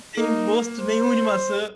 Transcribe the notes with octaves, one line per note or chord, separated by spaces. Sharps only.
A#3 D#4
C5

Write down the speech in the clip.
tem gosto nenhum de maçã,